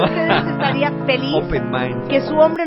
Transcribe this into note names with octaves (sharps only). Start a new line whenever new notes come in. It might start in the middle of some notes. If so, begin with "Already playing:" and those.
Already playing: E3 C#5 D#5
A3
C#3
C#3
E3
A3
C#3
C#3
F3
G#3
B3
C3
F3 C#5 D#5
G#3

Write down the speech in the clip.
de ustedes estaría feliz Open mind. que su hombre